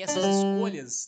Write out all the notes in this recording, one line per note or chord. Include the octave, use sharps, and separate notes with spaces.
D4
F#3
G3